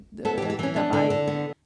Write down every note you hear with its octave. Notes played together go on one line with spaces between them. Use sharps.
B3 A4
G4
E3
G4
E3 C#4
B3 D4
D3
D3
B3